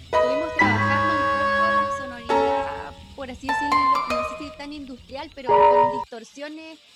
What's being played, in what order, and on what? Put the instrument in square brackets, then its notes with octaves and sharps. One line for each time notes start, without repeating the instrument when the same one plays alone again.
[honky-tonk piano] B4 D#5 B5
G#2 B5 B6
[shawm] C#5
[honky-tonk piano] C#4 A4 A#5
[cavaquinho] A5
C6
D6
D#5
[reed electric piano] G#4 D5 B5 [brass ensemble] A#5